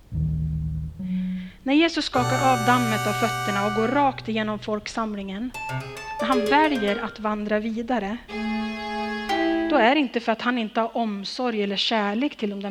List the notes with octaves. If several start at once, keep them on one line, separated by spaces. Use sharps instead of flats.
A1 D2 D#3
F#3
B2 G4 A4 D5 F#5
A5
C3
G#4
A5
D5
G#4
G#4
F5
C4
A#4
A3 G#4
E4 G4